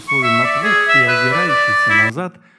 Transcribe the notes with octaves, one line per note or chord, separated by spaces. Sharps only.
C#6
E5
D5
G#4
E5
B4
D5
D5
E4